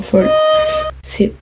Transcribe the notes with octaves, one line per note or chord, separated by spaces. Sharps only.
D#5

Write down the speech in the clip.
folle, c'est